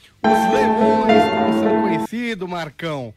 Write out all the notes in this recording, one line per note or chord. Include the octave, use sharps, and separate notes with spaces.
A3 G5
A3
A3
A3 F5
A2
A3